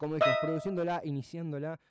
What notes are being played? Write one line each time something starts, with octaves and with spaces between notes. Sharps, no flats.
D#5 E5 D#6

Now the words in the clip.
como dijimos, produciéndola, iniciándola.